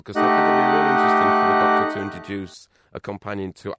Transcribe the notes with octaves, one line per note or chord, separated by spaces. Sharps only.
A3 D#4 G4 D#5 F#5 F#6